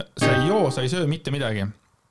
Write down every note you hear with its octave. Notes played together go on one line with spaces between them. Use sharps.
C#4 D#4 G4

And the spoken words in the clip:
sa ja. ei joo, sa ei söö mitte midagi.